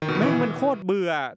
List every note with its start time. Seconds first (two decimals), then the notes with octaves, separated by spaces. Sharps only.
0.02 D#3
0.08 B2
0.15 B3
0.21 E3